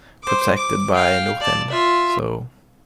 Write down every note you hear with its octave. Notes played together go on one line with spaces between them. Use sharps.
C5 D6
D6
F5 G5
D5 A5
F4 E5